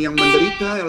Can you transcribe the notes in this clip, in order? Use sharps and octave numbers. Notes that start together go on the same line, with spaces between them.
G4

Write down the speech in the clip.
yang menderita